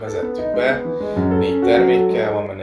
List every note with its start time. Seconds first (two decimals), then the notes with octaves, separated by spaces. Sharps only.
0.07 A4
0.22 B3
0.38 D#4
0.54 G#3
0.70 B3
0.85 E3
1.00 G#3
1.16 F#2
1.31 A4
1.46 C#4
1.62 F#4
1.78 F#3
1.93 A4
2.10 G#3
2.24 D#4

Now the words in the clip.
vezettük be. Négy termékkel, van benne